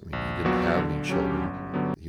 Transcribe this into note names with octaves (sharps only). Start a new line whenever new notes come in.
A#1
A#2 F#3 B3 F#4
D3
F#3 C#4 G4
G1
D3 F#3 B3